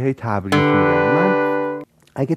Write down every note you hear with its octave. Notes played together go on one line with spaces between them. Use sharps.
D3 D4 G4 B4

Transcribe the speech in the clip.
هی تبریک میگن. من اگه